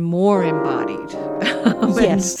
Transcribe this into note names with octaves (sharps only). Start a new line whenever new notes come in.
C#3 G3 D4 E4 F4 A#4
D2 C#3 F#3 G3 D#4
C2 C4 F4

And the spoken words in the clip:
more embodied. yes.